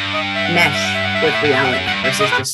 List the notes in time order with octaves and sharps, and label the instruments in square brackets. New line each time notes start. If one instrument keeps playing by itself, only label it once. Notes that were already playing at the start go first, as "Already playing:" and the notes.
Already playing: [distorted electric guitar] G2
[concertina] D#5
E5
F#5
E5
F#5
E5
F#5
E5
F#5
E5
[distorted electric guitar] A2 [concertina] F#5
[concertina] E5
[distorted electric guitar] A2 [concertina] F#5
[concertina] E5
[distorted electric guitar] F#2 [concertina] F#5
[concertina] E5
[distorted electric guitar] G2 [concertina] F#5
[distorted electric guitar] G2 [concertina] E5
[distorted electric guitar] A2 [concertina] D#5
[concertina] B4